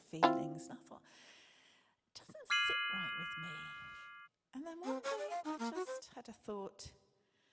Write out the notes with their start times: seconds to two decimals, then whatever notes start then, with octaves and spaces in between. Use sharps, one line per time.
0.23 C4 E4 F4
2.50 D6 F6 G#6 C7 D#7 F#7
4.85 C4
5.04 C#5
5.18 D5
5.30 F5
5.44 D#4
5.59 A#3
5.75 F#4
5.87 C5